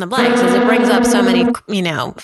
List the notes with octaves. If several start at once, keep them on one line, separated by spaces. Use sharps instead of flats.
A#3 B3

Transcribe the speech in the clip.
the blanks, because it brings up so many, you know,